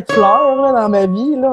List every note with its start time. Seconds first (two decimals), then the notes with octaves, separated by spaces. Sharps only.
0.09 C#5